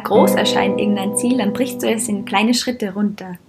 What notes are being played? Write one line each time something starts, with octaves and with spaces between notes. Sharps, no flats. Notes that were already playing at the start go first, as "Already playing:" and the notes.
B2 G3 B3 D#4 A4 C5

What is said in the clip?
groß erscheint, irgendein Ziel, dann brichst du es in kleine Schritte runter.